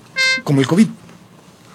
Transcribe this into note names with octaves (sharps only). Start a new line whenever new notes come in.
C5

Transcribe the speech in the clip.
como el COVID.